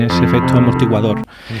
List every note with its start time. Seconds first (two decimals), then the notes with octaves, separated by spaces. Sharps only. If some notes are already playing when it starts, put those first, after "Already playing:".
Already playing: A4
0.10 F2
0.43 C3
0.76 D#3
1.08 A3